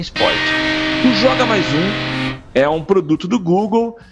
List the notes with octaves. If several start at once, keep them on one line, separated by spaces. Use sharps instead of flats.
C3 D#4